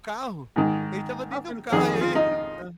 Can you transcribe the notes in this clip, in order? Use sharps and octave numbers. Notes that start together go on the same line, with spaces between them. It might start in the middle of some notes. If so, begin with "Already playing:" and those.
G#2 D#3
F2 D#3 G#4
F4
D#4